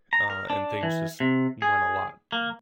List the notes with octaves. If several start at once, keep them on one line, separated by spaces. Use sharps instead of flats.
A#5
A#4
D4
E3
C3
G#4
A#3